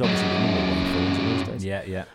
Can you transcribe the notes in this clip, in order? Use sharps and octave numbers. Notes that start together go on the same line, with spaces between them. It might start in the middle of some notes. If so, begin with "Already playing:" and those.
F#2 G#3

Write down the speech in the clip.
obviously with no mobile phones in those days. Yeah, yeah.